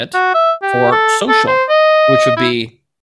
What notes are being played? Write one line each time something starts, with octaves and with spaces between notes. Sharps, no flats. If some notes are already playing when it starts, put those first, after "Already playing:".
F#4
E5
G4
A4
A4
C5
D#5
E4